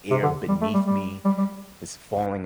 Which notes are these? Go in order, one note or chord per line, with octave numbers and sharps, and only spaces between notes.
C3
D3
G3
A3
G3
G3
G3
G3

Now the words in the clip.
air beneath me is falling